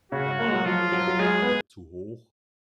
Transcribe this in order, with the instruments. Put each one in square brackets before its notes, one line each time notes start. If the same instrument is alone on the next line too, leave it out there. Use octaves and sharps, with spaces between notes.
[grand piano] C#3 [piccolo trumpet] F#4
[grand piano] A#3
G#3
F#3
[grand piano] F3 [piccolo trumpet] F4
[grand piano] F#3
F#3
[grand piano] G#3 [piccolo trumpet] G#4
[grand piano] B3